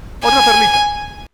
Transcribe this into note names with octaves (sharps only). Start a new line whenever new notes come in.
G#5